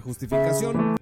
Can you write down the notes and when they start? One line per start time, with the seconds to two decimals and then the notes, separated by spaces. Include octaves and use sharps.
0.32 C#3 E5
0.74 E3 A3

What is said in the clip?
justificación.